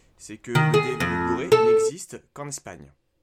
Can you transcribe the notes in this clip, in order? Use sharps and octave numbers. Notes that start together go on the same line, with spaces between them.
D#3
G#4
F2
A4